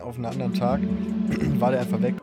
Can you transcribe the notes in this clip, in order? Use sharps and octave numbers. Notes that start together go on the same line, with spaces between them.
F#3 G3 A3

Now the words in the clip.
auf einen anderen Tag war der einfach weg